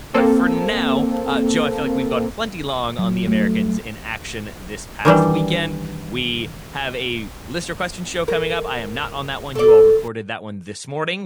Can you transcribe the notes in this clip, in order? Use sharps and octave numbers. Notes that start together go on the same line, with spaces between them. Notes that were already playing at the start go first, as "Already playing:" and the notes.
A#3 C4 A4
F#3
A3
D#3 E3 G3 D4
A#4
A4 D5